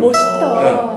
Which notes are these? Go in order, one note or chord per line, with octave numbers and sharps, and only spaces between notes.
E5